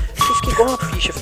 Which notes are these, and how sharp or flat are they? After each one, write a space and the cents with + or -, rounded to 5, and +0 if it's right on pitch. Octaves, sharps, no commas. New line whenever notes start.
C#6 +45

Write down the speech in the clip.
Que fica igual uma pizza.